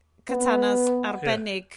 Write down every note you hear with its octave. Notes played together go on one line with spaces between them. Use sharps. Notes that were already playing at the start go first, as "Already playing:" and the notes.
B3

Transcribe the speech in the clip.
katanas arbennig.